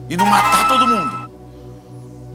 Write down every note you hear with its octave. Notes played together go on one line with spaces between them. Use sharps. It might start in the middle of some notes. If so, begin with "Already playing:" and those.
A#5
G#5
D#6
C6
E6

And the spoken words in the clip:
e não matar todo mundo?